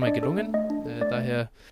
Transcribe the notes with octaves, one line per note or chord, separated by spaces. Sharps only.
D#5
D4 D5
A4
A3
A3 D#5
D4
A4
A3 D5
A3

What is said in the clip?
mal gelungen. Äh, daher